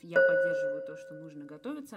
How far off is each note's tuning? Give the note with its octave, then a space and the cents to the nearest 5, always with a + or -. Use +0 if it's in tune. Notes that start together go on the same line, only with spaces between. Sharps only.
C5 +40